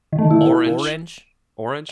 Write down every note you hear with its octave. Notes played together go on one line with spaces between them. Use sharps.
D#3
A3
D#3
E4